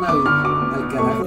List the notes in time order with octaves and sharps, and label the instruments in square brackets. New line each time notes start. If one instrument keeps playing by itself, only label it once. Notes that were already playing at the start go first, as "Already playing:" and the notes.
Already playing: [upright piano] C#6
[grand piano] B3 [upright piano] D6
[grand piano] D3 [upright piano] F6
[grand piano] F#4 [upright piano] D6
[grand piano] B3
B2
[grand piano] A3 [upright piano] C#6